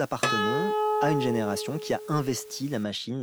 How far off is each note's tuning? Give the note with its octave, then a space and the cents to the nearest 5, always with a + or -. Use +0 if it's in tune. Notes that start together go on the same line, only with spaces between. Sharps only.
G#4 +45